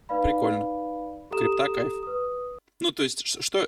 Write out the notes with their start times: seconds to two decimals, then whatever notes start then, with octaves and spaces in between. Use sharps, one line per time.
0.09 D#4 B4 D5 F5 B5
1.31 G4 A4 A#5 D#6 E7
2.03 B4 D#6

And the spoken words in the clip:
прикольно, крипта, кайф. Ну, то есть, что...